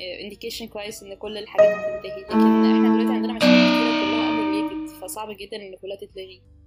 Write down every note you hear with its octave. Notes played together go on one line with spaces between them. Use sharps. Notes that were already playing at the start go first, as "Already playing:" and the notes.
D#5
A3 E4
F#3 B3 D#4 D5